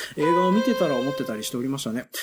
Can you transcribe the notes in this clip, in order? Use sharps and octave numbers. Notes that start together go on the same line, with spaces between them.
B4
C5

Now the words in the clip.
映画を見てたら思ってたりしておりましたね。